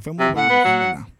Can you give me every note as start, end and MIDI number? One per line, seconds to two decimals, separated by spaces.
0.19 0.30 48
0.36 0.49 45
0.36 0.90 78
0.50 0.63 59
0.64 0.89 54